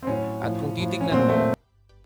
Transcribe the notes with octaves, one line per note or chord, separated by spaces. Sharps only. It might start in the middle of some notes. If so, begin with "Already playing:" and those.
C4
A2 F#3 C#4
A2 F3
A2 F3
C#4
A#2 F#3 C4
A3